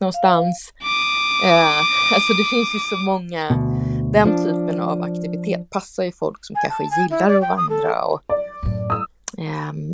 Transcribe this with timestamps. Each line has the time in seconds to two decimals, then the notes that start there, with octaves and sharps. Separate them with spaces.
0.14 F5
0.83 D6 D#6
3.50 D2 B2
4.25 F3 D4
6.55 G#5
6.69 A5
6.90 G#5
7.10 E4
7.27 D5
7.41 G5
7.57 D#6
7.69 A4
8.29 D5
8.63 F#2 A2
8.90 D#6 E6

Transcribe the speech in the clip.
någonstans. Eh, alltså det finns ju så många, den typen av aktivitet passar ju folk som kanske gillar att vandra och eh,